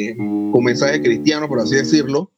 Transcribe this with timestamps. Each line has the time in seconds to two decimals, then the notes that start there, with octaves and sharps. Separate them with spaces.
0.19 G#2
0.54 D2
1.49 D#2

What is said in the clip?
con mensajes cristianos, por así decirlo.